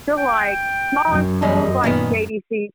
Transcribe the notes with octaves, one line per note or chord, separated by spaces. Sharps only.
G5
F#2
E2 G3 G#3 D#5
A#2 D#3 B3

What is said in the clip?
feel like smaller schools like JDC,